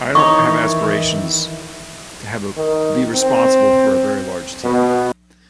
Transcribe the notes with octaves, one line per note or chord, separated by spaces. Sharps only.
D#3 E3 D#4 E4 C#5 C#6
D#3
C4
B2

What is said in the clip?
I don't have aspirations to have a be responsible for a very large team.